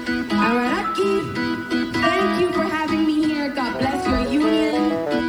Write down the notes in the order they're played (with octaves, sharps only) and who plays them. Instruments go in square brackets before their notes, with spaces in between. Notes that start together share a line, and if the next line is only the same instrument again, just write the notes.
[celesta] B5 D#6 F#6 D#7
E6
E5 F5 D6 G6 A#6 F7
[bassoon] C3
F#4
E3
C#3
A3
B3
E3
D3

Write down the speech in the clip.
Araraki. Thank you for having me here. God bless your union.